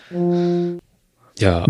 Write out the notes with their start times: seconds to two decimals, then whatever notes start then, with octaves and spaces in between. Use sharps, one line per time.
0.12 F3